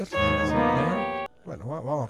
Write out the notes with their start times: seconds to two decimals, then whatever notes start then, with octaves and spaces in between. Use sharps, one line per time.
0.14 D#2 G#2 D#3 C#5 G#6
0.51 F3 A#3 B3 D#4
0.90 G4 C#5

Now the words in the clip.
Sí, rico. así. Ajá. Bueno, va- vamos.